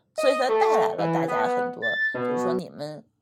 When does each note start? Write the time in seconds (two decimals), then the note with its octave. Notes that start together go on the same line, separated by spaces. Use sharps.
0.18 D#5
0.49 A3
0.98 E3
1.28 B3
1.82 A6
2.14 B2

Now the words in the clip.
所以它带来了大家很多，就是说你们